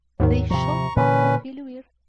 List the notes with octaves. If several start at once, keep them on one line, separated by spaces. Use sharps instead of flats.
D#2 G#2 D#3 F#3
C3 F3 A#5 C#6
A#2 D3 E3 C#4 B4